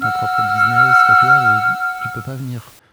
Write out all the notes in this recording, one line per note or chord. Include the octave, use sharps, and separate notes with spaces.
F#5 E6 F6